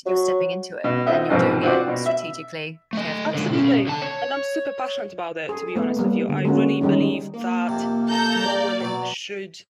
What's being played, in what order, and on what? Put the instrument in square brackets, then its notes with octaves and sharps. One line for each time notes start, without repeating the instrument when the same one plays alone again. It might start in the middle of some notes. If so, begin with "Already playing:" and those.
[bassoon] F#3
[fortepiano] B2
C4 D#4 F4 D#5 E5 F#5
C2 G#2 B2 F3 C4
C4 F4 F#4 C5 D5
B2
E5
[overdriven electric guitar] A3 D#5
D3 G#3
B2 C#4
D3 A5
C#5
[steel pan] G#4 A4
A3 B3
G3 A#3
D3
G#3 A#3 C#4 F#4
D#3 G3 G#3 C#4 D#4
[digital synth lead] A#3
[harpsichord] F2 C3
[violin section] A4 A#5 G6
D5
[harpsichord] B2 F#3